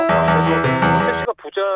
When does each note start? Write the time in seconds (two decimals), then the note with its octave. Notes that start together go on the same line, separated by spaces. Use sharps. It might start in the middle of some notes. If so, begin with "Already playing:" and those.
Already playing: E4
0.09 E2
0.28 E2
0.46 E3
0.64 C3
0.82 E2
1.00 E2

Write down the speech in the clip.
그 네. 아무래도 뭐 첼시가 부자